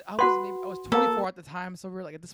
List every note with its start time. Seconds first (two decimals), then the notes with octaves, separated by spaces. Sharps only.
0.19 F#4 B4 F#5 C6
0.92 A#3 A4